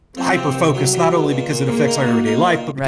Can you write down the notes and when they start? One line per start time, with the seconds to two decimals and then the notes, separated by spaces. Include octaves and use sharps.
0.17 F3 C4
0.36 C3
0.54 C2
0.74 F#3
0.93 F#3
1.12 C#2
1.31 A#2
1.49 A#2
1.68 G#2 A#3
1.88 D#4
2.07 F#4
2.26 D#4
2.44 A#2